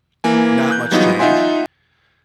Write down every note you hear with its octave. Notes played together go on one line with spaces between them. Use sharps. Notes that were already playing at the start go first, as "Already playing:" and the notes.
E3 A#3 G#5
F#6 G6
E3 F#3 G3 B3 D#4 F4
D#4 F4 E5 F#5 G#5 C6